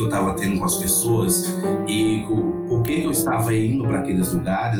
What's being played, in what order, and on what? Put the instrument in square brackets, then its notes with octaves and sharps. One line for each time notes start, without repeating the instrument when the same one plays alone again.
[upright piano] D4
D#3 D#4
G#2
F3 F4
F#3 F#4
G3 G4
F#3 F#4
F3 F4
F#3 F#4
F#3 F#4
G#2 E3 G3 G4
F3 F4
F4
E4
D#4
F#2 D#3 E3 E4
C#3 C#4
B2 B3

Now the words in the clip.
eu estava tendo com as pessoas e o, por que, que eu estava indo para aqueles lugares,